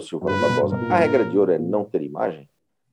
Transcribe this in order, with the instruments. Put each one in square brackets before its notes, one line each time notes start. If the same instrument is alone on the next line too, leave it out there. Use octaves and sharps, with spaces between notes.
[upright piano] F#2
[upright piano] G2 [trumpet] B4
[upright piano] A#2
B2
G2
[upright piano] B2 [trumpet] A#4
[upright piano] A#2
G2
A#2
A#2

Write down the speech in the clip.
Silvano Barbosa. A regra de ouro é não ter imagem?